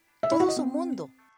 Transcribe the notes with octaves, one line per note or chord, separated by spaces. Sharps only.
E5
E4
F#4
D#5
C4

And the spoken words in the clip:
todo su mundo